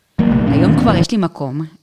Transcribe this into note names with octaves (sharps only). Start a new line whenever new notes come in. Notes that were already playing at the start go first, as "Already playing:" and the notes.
F#3 A#3
A#1 C3 A3
F#2 A#2 C#4 D4
D#2 D#3
E1 B3
F#2 B2 D#3 E3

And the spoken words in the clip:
היום כבר יש לי מקום.